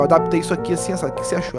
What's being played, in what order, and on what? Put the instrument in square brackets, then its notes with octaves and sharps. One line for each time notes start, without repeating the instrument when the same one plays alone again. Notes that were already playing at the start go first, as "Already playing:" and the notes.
Already playing: [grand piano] A#2 F3 F#4
A4
A#2 F3 A#4
C5
C#5
C5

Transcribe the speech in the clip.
Eu adaptei isso aqui assim, sabe? O que, que você achou?